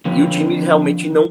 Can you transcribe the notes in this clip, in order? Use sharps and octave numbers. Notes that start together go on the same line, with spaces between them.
D3 F3 C4 B4 C#5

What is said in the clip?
e o time realmente não